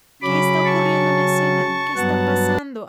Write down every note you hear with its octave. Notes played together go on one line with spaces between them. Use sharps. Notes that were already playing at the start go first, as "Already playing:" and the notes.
C#3 F#3 C#4 B5 D6
A5 C#6
G2 F#3 B3 F#5 A5